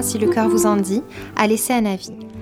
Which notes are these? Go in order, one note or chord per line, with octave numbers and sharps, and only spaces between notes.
F4
F4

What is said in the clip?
si le cœur vous en dit, à laisser un avis.